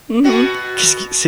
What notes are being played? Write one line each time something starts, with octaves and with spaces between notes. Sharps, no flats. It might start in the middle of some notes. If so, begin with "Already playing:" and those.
B2 F#4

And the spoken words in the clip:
Mhm. Qui-